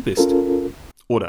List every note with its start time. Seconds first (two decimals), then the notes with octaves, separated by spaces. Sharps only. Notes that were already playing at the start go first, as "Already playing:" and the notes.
0.17 C#4 F4 A4 A#4